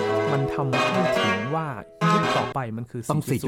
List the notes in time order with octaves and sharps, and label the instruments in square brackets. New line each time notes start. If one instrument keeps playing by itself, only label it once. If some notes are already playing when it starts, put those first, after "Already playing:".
Already playing: [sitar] G#2 [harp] G#4 B4
[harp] E4
[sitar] A#2 [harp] D#5
[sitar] B2
[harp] E5
[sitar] F#3 A#3
E3 G#3
A#2